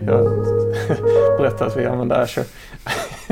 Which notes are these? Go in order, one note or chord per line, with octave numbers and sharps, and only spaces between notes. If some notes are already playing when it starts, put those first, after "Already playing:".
Already playing: G#2 F3
A#4
G#4
G#4
A#4
G#4
A#4
C#5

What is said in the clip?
Jag berättar att vi använder Azure.